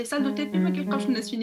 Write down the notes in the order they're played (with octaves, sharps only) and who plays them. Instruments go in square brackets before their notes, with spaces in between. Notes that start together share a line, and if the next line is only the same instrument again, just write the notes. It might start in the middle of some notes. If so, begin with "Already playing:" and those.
[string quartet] G#3
F#3
G#3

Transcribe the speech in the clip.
les salles de TP ما كيلقاوش الناس فين